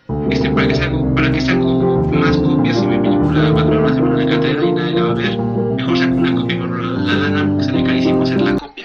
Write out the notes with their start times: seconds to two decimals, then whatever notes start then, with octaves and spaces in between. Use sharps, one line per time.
0.09 D2
0.24 C3 G3 A#3
0.40 D2
0.56 C3 G3 A#3
0.71 C2
0.86 C3 D#3
1.03 C2
1.18 C3 D#3
1.34 C3
1.50 F3 C4 G4
1.64 C3
1.80 F3 C4 G4
1.96 D#2
2.12 D3 F3 C4
2.27 D#2
2.43 D3 F3 C4
2.59 A#2
2.74 G3 D4 F4
2.89 A#2
3.05 G3 D4 F4
3.20 D#2
3.36 D#3 A3
3.52 D#2
3.68 D#3 A3
3.84 C3
3.99 D#3 A#3 F4
4.14 C3
4.30 D#3 A#3 F4
4.46 D3
4.61 F3 A#3 F4
4.76 D3
4.93 F3 A#3 F4
5.08 A#2
5.24 G3 A#3
5.39 A#2
5.55 G3 A#3
5.70 C3
5.86 F3 C4 F4
6.02 C3
6.17 F3 C4 F4
6.32 A#2
6.48 F3 C4
6.64 A#2
6.80 F3 C4
6.95 G2
7.11 D3 G3
7.27 G2
7.42 D3 G3
7.58 C3
7.74 F3 C4 D#4 G4
7.89 C3
8.05 F3 C4 D#4 G4
8.20 C3
8.35 G3 D4 F4